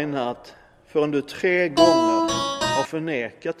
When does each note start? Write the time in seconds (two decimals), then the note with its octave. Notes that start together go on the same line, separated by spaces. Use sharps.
1.77 E4
2.28 C#4
2.61 D#4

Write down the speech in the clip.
i natt förrän du tre gånger har förnekat